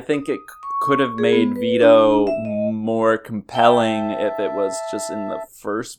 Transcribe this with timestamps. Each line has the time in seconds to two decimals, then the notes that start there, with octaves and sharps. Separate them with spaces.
0.13 D#6
0.63 C#6
1.18 G#4
1.33 B3
1.56 B4
1.81 D4
2.27 E5
2.45 D#5
3.55 E5 G5 A5